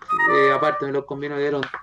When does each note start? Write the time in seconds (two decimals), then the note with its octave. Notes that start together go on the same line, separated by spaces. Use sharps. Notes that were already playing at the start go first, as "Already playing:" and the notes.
0.10 D#6
0.19 A#5
0.28 D5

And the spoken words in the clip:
eh, aparte me los convino dieron